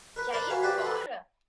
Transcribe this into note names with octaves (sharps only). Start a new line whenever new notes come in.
A#4 B4
A#4 C5 D5 A5 B5 C6
F#4 F5 G#5 B5
G4 B4 C5 D5 G5 B5
A4 B4